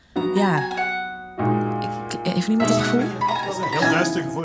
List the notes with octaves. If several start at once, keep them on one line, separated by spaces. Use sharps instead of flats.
F#3 B3 F#4 A#5
A#5
G#5
G#5
F#5
A#2 G#3 D#4 F#4
B2 G#3 D#4 E5
F#5
G#5
B5
A#5
G#5
A#5
B5
A#5
C#3 E3 B3 D#4 G#5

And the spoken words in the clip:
ja. Ik, ik- heeft niemand dat gevoel? Dat is een heel duister gevoel.